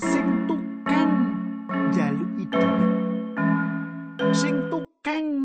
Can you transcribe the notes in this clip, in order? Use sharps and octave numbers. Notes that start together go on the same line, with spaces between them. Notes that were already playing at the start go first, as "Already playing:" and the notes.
F#3 A3 C#4 E4
F#3 A3 C#4
F#3 A3 C#4
F#3 A3 C#4 B4
E3 G#3 C#4
E3 G#3 C#4 B4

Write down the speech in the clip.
sing tukang njaluki dhuwit. Sing tukang